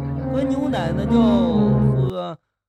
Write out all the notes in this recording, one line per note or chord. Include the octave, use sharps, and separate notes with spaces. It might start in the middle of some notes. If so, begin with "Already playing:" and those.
Already playing: D#2 C#3
C4
D2 C3
A#3
C#2 C3 G#3